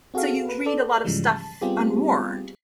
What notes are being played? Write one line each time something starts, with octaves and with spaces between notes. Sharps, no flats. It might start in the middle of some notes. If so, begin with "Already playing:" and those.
C4 F#4 G#4 A4 F5
B4
A4 D5
G#2 C#3 E3 F3 G3 G#3
A5
G3 B3 C4 F4 G4 G#4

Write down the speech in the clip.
so you read a lot of stuff unwarned.